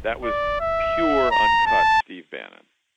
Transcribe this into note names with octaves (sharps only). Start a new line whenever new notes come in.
D5
E5
A#5
A5